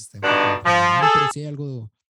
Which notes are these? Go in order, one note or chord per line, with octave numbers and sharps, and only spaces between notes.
G2 B2 D3 D4 D#4
F3
G#4 A4